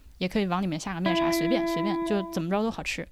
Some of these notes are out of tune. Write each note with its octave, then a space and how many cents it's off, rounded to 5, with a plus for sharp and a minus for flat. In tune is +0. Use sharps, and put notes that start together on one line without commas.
E4 +25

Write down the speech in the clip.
也可以往里面下个面啥，随便随便，就怎么着都好吃。